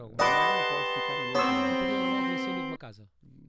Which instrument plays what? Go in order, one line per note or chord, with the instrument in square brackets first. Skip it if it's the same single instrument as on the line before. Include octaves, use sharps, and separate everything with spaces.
[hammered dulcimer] G4 B4 [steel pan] D5 D6 [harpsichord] D#5 F#5 [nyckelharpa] A5 C6
[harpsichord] B3 [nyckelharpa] C4 C6 [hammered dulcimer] C5 [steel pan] C#5 E6